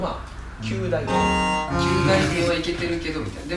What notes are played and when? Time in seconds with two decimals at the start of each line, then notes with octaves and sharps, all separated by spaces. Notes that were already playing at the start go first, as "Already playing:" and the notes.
0.60 A2
1.07 D#3 F#3 C4 G#4 A#5
1.68 F2 C#3 F3 F5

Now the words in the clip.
まあ 9大点 9大点はいけてるけどみたいな。